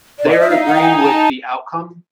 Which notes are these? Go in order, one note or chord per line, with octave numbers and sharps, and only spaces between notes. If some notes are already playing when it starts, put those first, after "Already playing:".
D5
D#5
E5
D#4 F5
F#5
G5
G#5
A5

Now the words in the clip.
they are agreeing with the outcome,